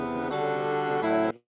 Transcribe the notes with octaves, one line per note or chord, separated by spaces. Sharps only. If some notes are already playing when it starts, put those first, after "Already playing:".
Already playing: E2 C3 B3
D3 G3 D4 F#4 A4
A2 F#3 A3 E4